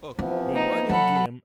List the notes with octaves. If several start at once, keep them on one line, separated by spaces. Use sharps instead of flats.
C3 E3 F3 B3 C4
A#3 D#4
F#3 A4 F#5 B5